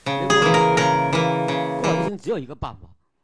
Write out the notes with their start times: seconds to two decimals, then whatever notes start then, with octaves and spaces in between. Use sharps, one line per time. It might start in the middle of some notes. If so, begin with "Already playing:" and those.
0.06 C#3
0.30 G#4
0.42 E3 A#3
0.54 A#4
0.77 C#3 A#4
1.13 E3 A#3
1.48 C#3
1.84 E3 A#3